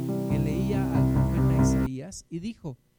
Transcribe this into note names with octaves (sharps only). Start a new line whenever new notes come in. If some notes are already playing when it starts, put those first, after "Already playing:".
Already playing: C3 E3
G3
C2
C3
C3
C2
C2
C3
C2